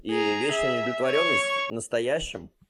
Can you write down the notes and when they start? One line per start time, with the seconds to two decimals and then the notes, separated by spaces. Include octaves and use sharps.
0.11 G#4 A#5
0.52 E5
1.06 C#5 C#6